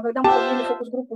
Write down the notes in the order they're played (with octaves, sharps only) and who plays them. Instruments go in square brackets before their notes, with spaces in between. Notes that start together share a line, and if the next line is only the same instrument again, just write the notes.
[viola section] F4 C5 E5 [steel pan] G4 [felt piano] F#5 G5 D6 [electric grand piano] A5